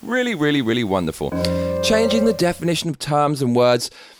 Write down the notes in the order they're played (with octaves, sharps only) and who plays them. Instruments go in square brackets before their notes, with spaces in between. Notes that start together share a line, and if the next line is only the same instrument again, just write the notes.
[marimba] F2 F3 C#4 [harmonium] G3 C5
[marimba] C#5 D5